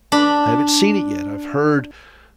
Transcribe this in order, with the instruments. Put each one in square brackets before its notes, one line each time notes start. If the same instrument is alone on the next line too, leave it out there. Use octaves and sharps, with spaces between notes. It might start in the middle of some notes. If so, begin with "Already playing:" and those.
[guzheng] D4 B5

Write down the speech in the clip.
I haven't seen it yet. I've heard